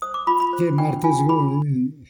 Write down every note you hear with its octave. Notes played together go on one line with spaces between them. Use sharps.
C5 D#6
D6
F4 B5
B5
C5
D4 G5
F4 G#5
G#4 B5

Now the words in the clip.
que martes